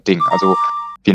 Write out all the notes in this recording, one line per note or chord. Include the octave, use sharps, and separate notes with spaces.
D6
A#5
D6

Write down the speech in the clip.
Ding. Also wir